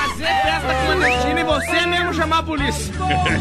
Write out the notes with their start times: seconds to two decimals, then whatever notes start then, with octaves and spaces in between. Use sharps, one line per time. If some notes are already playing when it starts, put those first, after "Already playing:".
0.27 G5
0.63 C4
1.00 B3
1.68 F4